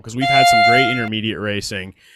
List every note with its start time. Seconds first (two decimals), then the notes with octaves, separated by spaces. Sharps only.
0.22 F5